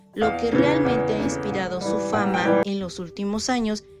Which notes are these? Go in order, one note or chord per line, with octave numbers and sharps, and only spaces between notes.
E2 F5
C#3 E3
E2
C#3 E3
G#2
E3 G3
G#2 G5
G5
E3 G3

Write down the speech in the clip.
lo que realmente ha inspirado su fama en los últimos años